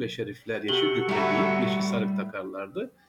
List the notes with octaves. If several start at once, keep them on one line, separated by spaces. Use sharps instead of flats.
C3 F#4 G4 A4 C#6 F#7 G7
A2 G3 E4 A#5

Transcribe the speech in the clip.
ve Şerifler yeşil cübbe giyip yeşil sarık takarlardı.